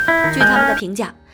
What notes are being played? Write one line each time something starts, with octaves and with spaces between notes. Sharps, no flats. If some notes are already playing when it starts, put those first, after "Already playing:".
Already playing: G6
E4
D#3
G#3 G6
C#4 F6